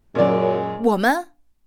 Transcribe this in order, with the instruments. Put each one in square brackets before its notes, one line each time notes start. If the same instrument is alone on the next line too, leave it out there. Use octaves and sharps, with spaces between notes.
[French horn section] F#2 [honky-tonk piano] A#2 F#3 [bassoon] G#3 [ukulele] C#4 D5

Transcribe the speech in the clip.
我们，